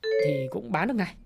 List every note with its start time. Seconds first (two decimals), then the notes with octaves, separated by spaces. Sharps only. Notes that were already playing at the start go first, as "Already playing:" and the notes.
0.03 A4
0.11 C#5
0.19 C5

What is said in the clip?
thì cũng bán được ngay.